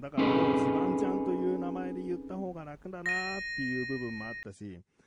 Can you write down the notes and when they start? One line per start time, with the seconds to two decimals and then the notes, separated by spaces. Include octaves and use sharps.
0.18 C4 C#4 D#4 G#4 A4 B4
3.06 A#6 D#7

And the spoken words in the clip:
だからもう、シバンちゃんという名前で言った方が楽だなっていう部分もあったし、